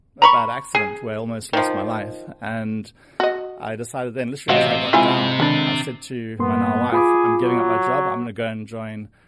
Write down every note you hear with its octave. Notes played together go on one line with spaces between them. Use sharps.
A#5 B5 C#6
G#4
D#3 F3
F#4 D#5
A1 C3 F#4 C5 D#5 F5 D7
G#3 C4 E4 F4 G#5 B5
D3 D#3 D4 B5 A6
G2 A#3 B3 C6
F4 G#4 B5 D6
F#3